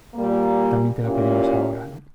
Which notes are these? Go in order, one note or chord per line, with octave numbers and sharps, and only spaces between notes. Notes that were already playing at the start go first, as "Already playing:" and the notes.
A#2 G3 A#3
A#2 A#3 C#4 E4 G4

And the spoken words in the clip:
También te la pedimos ahora, ¿no?